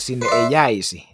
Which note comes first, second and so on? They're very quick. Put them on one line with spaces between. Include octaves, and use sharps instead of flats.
B4 C6 D5 E5